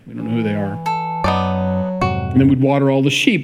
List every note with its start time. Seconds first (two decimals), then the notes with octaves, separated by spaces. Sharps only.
0.17 E3
0.86 A4
1.24 F#2 F#3 B3 D#4 D5
2.01 F2 G#2 C3 F#4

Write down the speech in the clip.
We don't know who they are. And then we'd water all the sheep.